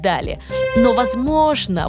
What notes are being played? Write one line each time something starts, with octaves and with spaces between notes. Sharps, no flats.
C5